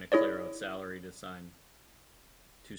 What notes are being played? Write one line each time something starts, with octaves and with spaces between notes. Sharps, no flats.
E4 G#4 C#5 D5